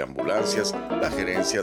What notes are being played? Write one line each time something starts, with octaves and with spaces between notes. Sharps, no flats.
E4 E5
G3 A#3 G#4 A#5
B3 E4
A#3 E4 F4
C#4 G#4
E4 G4 B4 E5